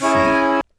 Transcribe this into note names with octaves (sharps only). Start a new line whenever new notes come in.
C#4 E4 G#4 C#5
A#5
G#5